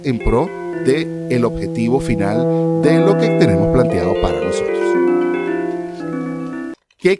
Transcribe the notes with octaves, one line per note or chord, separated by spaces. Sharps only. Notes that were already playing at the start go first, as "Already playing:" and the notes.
Already playing: F3
G4
F4
E3 E4
E3
E3 C4
D4
E4
G4
F3 A4
A#4
C5
A#4
G3 A4
G4
F4
F4
F3 C4
D4
F4
G4
E4
E3 D4
C4
C4
D4
E4